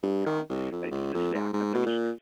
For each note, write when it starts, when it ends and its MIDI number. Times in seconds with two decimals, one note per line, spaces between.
0.02 0.23 43
0.26 0.41 51
0.49 0.69 36
0.71 0.88 41
0.91 1.12 37
1.14 1.33 41
1.34 1.53 44
1.53 1.70 44
1.74 1.83 47
1.86 2.10 46